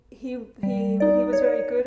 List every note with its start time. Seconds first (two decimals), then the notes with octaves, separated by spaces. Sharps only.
0.63 G3
1.00 D#4 D5
1.33 C#5